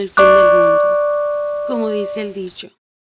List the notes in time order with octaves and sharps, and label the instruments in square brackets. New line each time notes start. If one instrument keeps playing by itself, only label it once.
[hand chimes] D5 C#6 D6 F#6